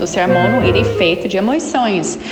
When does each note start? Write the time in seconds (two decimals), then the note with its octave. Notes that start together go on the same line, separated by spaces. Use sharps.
0.26 B2 C5
0.38 A#2
0.61 G#2
0.66 A#4
0.72 G#2 B4
0.83 A#4
0.95 G#4